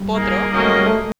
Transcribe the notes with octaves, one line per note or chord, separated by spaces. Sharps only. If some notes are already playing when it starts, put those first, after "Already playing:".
Already playing: G3
A#3 D#4 G#4
A#3 C#4 F#4 A#4 D#5
A3
G#3
G3
A3